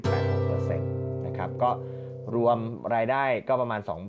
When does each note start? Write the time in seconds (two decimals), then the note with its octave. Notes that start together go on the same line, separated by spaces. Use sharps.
0.04 G2 C3 G4 A#4 E5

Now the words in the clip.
2.86%นะครับก็ รวมรายได้ก็ประมาณ